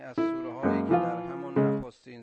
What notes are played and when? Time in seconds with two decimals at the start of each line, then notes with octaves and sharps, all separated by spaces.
0.18 E4
0.63 F#2 G#3 A#3
0.89 E3 F3 F4
1.56 C#3 G#3